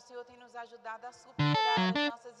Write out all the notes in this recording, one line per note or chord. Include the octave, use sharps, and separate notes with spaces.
D3
A4
F#3
D4